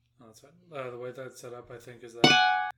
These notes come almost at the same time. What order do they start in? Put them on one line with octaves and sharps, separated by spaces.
F#5 D6 G#5